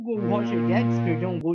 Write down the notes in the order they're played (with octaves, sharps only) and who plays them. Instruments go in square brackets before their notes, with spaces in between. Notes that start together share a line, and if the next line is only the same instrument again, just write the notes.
[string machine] A#2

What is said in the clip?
o gol. O Roger Guedes perdeu um gol